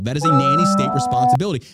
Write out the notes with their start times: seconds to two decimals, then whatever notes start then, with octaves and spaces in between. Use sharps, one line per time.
0.21 E3
0.24 F#3 E6
0.55 G3
0.79 A3
0.85 B3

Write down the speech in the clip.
That is a nanny state responsibility.